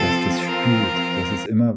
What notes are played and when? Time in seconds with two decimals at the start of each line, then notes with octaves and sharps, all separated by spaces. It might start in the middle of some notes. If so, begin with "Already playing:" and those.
Already playing: F3 C4 F4 A4
0.47 A#4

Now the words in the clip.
dass das spielt, dass es immer